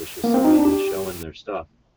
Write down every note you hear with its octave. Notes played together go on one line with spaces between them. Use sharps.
A#3
C4
D#4
D4
G4